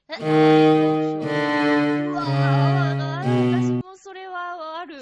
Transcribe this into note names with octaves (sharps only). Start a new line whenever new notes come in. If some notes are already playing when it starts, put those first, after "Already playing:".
D#3
D3
C#3
B2